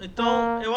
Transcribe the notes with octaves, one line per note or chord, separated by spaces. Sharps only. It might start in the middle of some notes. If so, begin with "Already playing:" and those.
A#3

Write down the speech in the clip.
então eu